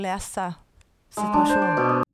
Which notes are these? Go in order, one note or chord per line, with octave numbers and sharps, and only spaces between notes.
G#3
D4
C5
D5
B2
D#5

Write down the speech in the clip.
lese situasjonen.